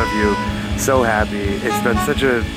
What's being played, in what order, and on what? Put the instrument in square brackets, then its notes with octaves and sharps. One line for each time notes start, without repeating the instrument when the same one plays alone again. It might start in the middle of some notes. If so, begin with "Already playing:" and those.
Already playing: [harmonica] B4
[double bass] G#3
G#3
[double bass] G#3 [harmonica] G#4
[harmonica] F#4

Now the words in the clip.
of you, so happy. It's been such a